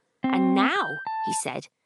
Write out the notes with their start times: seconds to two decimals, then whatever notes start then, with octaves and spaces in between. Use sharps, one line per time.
0.24 C4
0.76 G6
1.07 A5